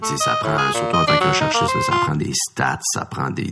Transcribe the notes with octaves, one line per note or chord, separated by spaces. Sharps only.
A3
D#5
A2
G#4
A#2
D#5
D4
F#3
D#4
A#3
C5
F4